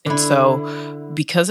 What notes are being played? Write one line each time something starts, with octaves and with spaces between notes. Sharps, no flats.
D3 E4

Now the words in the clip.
And so, because